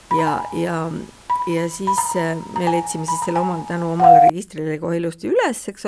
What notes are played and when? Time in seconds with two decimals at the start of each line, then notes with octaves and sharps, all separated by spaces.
0.11 B5
0.19 A#5
0.27 G#5
1.30 B5
1.87 B5
1.98 A#5
2.56 A#5
2.67 G#5
3.08 B5
3.22 A#5
3.36 G#5
4.00 F#5
4.04 F5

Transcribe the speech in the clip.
ja, ja ja siis äh, me leidsime siis selle omal, tänu omale registrile kohe ilusti üles, eks